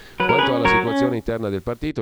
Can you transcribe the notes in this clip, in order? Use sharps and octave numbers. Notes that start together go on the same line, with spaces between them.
F#3 B4
A#4
G#4 B4
C#4
F#3 A#4 C#5
C#4